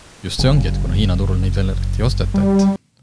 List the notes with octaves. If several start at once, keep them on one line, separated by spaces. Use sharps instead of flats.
F#1 C#3
G3